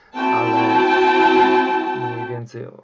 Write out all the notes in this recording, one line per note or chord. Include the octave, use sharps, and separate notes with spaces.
C4 E4 F#4 G5 A5